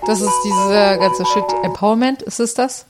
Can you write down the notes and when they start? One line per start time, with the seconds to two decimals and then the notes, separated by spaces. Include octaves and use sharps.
0.02 F#4 G#5 A#5
0.20 B4
0.27 A5 B5
0.39 F#4
0.51 A5 B5
0.57 D5
0.75 F#4 G#5 A#5
0.94 B4
1.00 A5 B5
1.12 F#4
1.24 A5 B5
1.30 D5
1.42 A5
1.48 F#4 G#5 A#5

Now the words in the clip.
Das ist diese ganze Shit. Empowerment, ist es das?